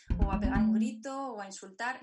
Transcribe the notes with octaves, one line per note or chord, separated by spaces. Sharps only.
F3
D#4
G#3
C4
A3